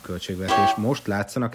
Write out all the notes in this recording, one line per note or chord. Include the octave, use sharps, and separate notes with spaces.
E4 G4 C#5 G5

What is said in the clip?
költségvetés. Most látszanak